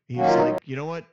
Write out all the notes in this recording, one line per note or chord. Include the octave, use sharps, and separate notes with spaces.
D#3 F#3 A#3 C#4 F#4
F4
D#4